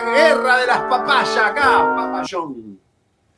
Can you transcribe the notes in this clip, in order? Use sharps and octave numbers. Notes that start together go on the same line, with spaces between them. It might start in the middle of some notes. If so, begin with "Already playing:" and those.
Already playing: A#3 F#4 A#4
A3 D4 G4 A4
A4
C4 D#4 F#4 A#4